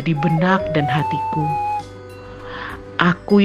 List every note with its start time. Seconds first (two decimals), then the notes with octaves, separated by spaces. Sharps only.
0.17 G#5
0.38 C#5
0.58 D#5
0.79 F#5
1.00 A5
1.41 G#5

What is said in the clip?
di benak dan hatiku. Aku